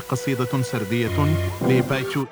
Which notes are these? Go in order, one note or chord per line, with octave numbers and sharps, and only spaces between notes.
B4
F#2 F4 D#5 C6 C#6
C3 E3 G3 B3 C4 F4
G4 C#6 F6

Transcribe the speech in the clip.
قصيدة سردية لبايتشو